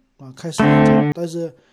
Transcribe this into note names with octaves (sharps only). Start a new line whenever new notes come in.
D3 A3 C4